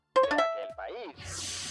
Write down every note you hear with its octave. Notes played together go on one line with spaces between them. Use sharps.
C5
C#5
D4
E5